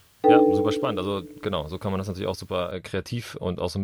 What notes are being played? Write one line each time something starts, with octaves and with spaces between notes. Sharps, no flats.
D4 D#4 A4 B4 G5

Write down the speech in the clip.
ja, super spannend. Also genau, so kann man das natürlich auch super äh, kreativ und auch so ein